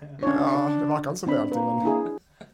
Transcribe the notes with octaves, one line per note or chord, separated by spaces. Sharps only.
C#4 D4 C#5
C4 D4 B5
A#3 B4
D4 E4 G#4